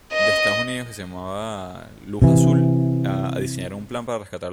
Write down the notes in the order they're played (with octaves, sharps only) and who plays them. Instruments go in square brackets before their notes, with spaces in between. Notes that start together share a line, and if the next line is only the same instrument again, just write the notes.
[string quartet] D#5
[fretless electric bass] C3 E3